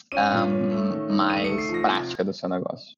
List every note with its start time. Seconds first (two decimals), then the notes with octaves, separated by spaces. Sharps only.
0.12 C#4 D#7
0.32 A#2
0.51 C#4
0.71 A3
0.90 D#3
1.09 D#4
1.30 A3 D#7
1.44 C#7
1.50 A3
1.58 C7
1.69 F3
1.74 A#6
1.88 C3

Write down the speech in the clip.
um, mais prática do seu negócio.